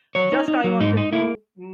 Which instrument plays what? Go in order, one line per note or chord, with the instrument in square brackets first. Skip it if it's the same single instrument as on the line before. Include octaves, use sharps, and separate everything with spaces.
[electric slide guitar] F#3 C#5
D#4
D#4
F#3
G#2 D#4
D#4
A#3 E4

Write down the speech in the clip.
just i wanted to